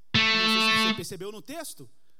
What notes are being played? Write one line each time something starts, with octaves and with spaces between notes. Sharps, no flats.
A3